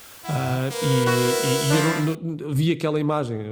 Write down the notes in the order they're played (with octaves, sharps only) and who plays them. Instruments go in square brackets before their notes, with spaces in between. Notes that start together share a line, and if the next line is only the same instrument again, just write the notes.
[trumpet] E4 [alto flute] F#5
[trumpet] A#3 [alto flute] A#4 [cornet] B4
[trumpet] E4 [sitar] F#4
[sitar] F3 D4